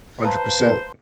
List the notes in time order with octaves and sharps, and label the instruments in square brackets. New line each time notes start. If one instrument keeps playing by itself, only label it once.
[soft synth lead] B4 [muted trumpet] C5 [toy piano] F5 A5 A#5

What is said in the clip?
100%. So,